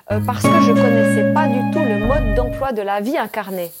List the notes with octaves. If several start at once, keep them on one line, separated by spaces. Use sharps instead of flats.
G#2
A#2 G#3 C#4 D5 C#6
C#5
G#5
D#5
F#1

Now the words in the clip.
parce que je connaissais pas du tout le mode d'emploi de la vie incarnée.